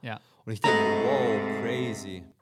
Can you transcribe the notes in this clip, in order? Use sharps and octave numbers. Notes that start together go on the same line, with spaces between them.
G#2 C3 A3 E4 F#4 D#5 A#5